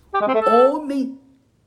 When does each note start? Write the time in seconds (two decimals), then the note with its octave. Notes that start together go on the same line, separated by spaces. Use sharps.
0.14 G4
0.21 G#3
0.28 C4
0.34 A3
0.41 A4